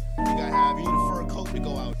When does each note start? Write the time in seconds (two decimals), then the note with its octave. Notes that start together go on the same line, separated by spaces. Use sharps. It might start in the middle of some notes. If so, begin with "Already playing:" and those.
0.18 G3 A#3 D#4 A5
0.52 B5
0.85 F#3 A#3 D4 F#4 C6
1.53 F#3 A#3 D4 F#4